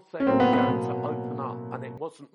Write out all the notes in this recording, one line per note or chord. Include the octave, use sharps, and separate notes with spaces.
C#4
A2 F#3 A#3 C4
B3
B3
B2 F#3 A#3